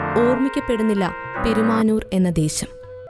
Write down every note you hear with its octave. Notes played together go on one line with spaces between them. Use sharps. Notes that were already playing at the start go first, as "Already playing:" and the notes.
Already playing: F2 D3 F3 A3 D4 A#4 C5
A#4 C5
A#2 G3 C4 D#4 B4 C#5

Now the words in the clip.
ഓർമ്മിക്കപ്പെടുന്നില്ല പെരുമാനൂർ എന്ന ദേശം.